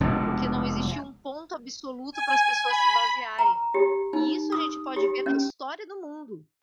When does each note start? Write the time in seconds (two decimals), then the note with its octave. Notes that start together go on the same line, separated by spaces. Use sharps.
0.01 F1 B2 G#3 D4
2.12 G#5
2.66 B5
3.39 A#5
3.74 G4
4.13 D#4
4.52 D#6
4.96 G4
5.26 C#4